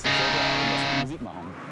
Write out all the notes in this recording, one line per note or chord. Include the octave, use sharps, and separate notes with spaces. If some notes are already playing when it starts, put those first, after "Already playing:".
C#3 D#4